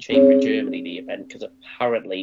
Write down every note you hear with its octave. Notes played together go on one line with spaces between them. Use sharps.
C4 C#4 G#4 C#5